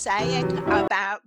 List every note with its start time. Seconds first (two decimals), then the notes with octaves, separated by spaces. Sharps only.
0.18 C3 E3
0.42 F#3
0.65 B2 G3 D4 E4 F#4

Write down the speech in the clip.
saying about